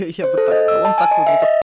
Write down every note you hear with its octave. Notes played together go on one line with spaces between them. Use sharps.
C5
A4
D#5
E6
A5
G#5
D#5
E5
D#5